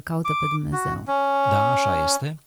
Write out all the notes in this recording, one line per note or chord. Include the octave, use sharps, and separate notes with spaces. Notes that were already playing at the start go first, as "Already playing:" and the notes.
D6
F#4
C#4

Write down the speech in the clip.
caută pe Dumnezeu. Da, așa este